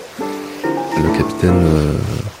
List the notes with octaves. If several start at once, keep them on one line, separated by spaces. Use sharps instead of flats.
G3 D4 A4
D3 F3 C4 E4 G4 A#4
D4
E4
A2 E3 A3 D4 F4 A4
G4
C3 F3 A#3 D4 F4 A#4